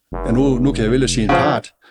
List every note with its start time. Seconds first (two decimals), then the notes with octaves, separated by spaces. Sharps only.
0.12 F1
1.29 C#3 F3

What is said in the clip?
ja, nu, nu kan jeg vel sige en part,